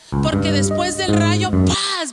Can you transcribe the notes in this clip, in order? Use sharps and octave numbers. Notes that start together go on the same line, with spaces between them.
C#2
G2
D#5
G#2
F#2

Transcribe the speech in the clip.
porque después del rayo, ¡paz!